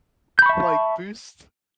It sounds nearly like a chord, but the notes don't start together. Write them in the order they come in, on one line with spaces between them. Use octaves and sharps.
G6 B5 C#6 E5 A5